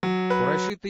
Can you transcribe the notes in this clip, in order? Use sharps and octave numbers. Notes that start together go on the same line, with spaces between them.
F#3
B4